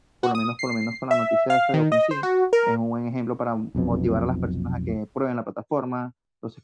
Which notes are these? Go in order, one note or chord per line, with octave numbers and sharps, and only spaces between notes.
F#4
D#6
C7
E5
F5
D#3
D#5
C5
F#4
A#4
F1 B1 F2 B2